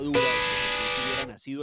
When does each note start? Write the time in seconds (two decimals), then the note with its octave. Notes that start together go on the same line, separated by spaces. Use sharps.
0.15 D4 G#4 B4